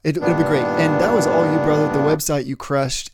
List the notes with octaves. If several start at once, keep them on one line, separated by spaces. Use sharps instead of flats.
G2 A#2 D#3 B3 D4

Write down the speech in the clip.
It, it'll be great. And that was all you, brother. The website you crushed.